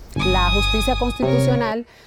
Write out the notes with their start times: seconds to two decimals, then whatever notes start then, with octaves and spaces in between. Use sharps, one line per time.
0.16 G1 G#5 D#6
1.23 C3 A#4 C#5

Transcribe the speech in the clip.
la justicia constitucional